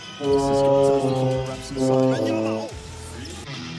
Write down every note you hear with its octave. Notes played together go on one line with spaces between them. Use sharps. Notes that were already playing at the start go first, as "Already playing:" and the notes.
C#3
C3
C3
A2